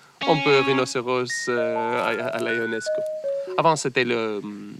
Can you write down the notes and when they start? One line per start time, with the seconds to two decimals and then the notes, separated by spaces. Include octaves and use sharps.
0.23 C#4
1.30 A#6
1.57 D#5
1.76 A5
2.05 F6
2.19 E5
2.49 F#6
2.86 D#5
3.24 C#5
3.47 F#4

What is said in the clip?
un peu rhinocéros euh, à, à la Ionesco. Avant, c'était le,